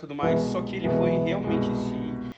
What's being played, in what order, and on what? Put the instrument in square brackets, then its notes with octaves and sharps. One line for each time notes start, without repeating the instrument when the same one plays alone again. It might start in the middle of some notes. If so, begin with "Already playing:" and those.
[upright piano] C2 B2 G#3 [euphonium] E3
[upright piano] C2 B2 G#3 [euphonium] E3
[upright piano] C2 B2 G#3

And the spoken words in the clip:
tudo mais, só que ele foi realmente se